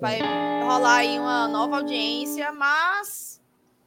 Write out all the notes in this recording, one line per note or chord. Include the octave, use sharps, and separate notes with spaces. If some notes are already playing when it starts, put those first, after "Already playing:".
D4 G#4